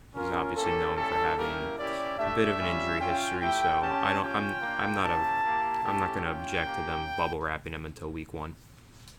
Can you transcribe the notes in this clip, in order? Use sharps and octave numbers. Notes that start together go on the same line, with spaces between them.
C#4 F4 A#4
A#3 C#4 E4 G4 A4
G3 C#4 E4 G4 A4
G3 A#3 C#4 E4 G4 A#4
C#4 E4 G4 D5
A3 D4 G4 E5
G3 C#4 F4
C#4 F4 G5
A3 E4 G4 G5
C#4 G4 A5
C#4 F4 G5
A#3 D4 F4
A#3 C#4 E4 G4 A5
A#3 E4 G4
A3 C#4 E4 G4
C#4 F4 G5
A#3 C#4 G4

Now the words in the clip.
he's obviously known for having a bit of an injury history, so I don't. I'm I'm not a, I'm not gonna object to them bubble wrapping him until week one.